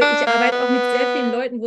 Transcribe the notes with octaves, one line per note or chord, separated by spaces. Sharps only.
D4
A#3
B3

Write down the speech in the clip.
ich arbeite auch mit sehr vielen Leuten, wo